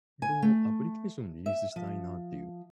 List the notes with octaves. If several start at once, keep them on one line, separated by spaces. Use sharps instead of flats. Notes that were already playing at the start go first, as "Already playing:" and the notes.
G#5
A3
E5
F3